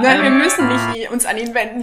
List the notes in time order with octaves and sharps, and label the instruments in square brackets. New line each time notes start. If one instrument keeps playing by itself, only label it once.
[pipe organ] C#5 D5 E5 G5 G#5 D6
A2 A#3 F4 B5 F6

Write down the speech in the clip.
Nein, wir ähm, müssen nicht uns an ihn wenden.